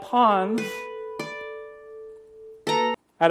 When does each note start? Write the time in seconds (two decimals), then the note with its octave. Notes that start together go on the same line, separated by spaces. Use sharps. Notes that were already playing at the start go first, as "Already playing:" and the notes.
0.23 A4
0.58 B4
1.19 D5
2.67 A#3 F#4 A4 B4 A#5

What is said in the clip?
pawns at